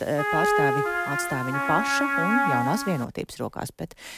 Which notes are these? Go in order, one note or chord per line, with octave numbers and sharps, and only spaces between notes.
G#4
F4
C#4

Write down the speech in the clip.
pārstāvi atstāja viņa paša un jaunās vienotības rokās, bet